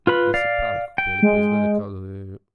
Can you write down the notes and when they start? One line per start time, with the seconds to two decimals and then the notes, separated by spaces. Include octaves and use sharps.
0.07 F4 B4 B5
0.34 D5 F5
0.98 G5
1.22 G#3